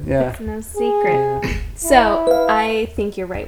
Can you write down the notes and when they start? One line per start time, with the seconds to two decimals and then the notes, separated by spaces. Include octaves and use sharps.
0.76 G#4
1.84 E4
2.27 B4 F5